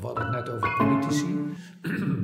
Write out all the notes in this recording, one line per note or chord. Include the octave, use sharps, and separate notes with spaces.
E6 F#6
C#6 F#6 C7 D#7
C#3 A3 C6
D3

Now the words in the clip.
We hadden het net over politici,